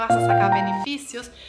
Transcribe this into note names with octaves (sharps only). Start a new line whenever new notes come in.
A#2 F5
G5
G3
A#5